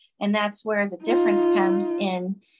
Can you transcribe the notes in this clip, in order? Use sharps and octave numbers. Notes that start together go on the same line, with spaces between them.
D#4 F4